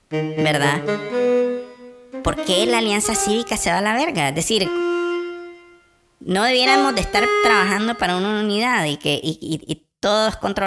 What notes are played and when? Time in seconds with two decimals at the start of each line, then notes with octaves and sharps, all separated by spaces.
0.12 D#3
0.37 D#3
0.62 D3
0.87 G#3
1.12 B3
2.13 C4
2.26 D4
2.37 D#4
2.51 F4
3.04 G#4
3.14 G4
4.64 F4
6.65 G4
7.15 G#4